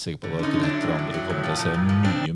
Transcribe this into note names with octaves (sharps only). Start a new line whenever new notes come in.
D3
D3 C#4 D#4
D3
D4 E4
F#3
A2
F#3
F#3
A2
F3
A#2
A#2
F3
C4 D4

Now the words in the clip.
sikker på at arkitekter og andre kommer til å se mye